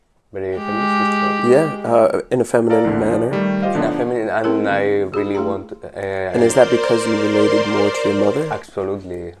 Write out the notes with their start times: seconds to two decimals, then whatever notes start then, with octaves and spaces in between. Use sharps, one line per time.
0.57 G#3 G4
2.70 A4 A#4 D5 F5 A#5
2.85 A#1 E2 D3
3.11 F3 D5
3.31 D#3 G3 A3
3.63 F4 G4 C5 D#5 F5
3.75 D3 F3 B3 D4 D#4
4.44 A3 C4 C#4 E4 G#4 A#4
4.70 D3
5.12 D4 F#4 G#4 A4
5.35 A3 E4 G#4 G5 A#5
6.27 A#4 C5 D5 C6